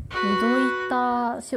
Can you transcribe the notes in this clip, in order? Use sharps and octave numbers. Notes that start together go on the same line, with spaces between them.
F#4 B4